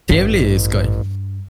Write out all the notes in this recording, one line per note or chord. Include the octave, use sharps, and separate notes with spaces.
A1 G2